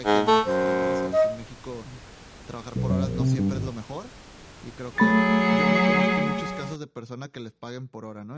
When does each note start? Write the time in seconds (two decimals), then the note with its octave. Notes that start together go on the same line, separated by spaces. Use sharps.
0.06 G#2
0.27 A3 A5
0.45 F#2 C5
1.12 D#5
2.75 B1
2.90 F#2
3.04 A#1
3.20 C3
3.39 G2
3.53 G#1
4.98 F#3 A3 G#4 B5 A6